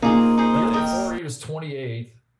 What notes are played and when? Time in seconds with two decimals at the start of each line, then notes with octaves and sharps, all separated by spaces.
0.02 A#2 A#3 D#4 G#4 C5
0.37 D#4 G#4 C5
0.73 A#4 D#5 G5